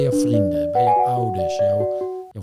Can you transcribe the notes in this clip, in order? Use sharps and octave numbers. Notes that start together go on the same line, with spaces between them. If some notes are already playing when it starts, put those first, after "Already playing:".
Already playing: B4
D4
D5
D5
B4 F#5
G#5
F#4 F#5
F#4
D5
D5
F#4
F#4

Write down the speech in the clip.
jouw vrienden, bij jouw ouders, jouw, jouw